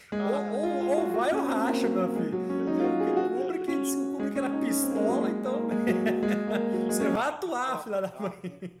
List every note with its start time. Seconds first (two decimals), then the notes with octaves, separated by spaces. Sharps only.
0.12 G#3
0.63 F4
0.81 F4
0.97 F#4
1.14 F#4
1.32 C#4
1.49 C4
1.65 A#3
1.82 F#3
1.99 A#3
2.16 G#3
2.32 F#3
2.49 C#4
2.67 D#4
2.79 F4
2.84 F#4
3.00 G#4
3.17 F#4
3.68 C#4
4.19 G#3
4.35 C#4
4.53 D#4
4.69 C#4
4.83 C4
4.91 A#3
4.95 G#3
5.08 F#3
5.21 G#3
5.45 A#3
5.71 G#3
5.87 F#3
6.06 F#3
6.22 G#3
6.47 A#3
6.73 F#3
6.89 G#3
7.00 C#4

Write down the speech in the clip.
Ah, ou, ou, ou, vai ou racha, meu filho. É, que é, Kubrick é, disse que o Kubrick era pistola, então. você vai atuar, ah, filha da mãe.